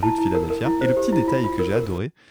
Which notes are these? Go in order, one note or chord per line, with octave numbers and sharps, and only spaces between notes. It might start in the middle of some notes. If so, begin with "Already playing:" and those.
E4 A5
E4
A#4
A#4
E4
C5
G4
E4
F4
F4
A#4
A#4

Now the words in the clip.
rues de Philadelphia. Et le petit détail que j'ai adoré,